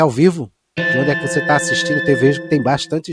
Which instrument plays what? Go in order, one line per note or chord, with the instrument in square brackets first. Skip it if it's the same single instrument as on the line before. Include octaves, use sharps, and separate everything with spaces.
[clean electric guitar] E3 F3 [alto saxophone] C5 [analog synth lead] A6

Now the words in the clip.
ao vivo, de onde é que você está assistindo. Tem, vejo que tem bastante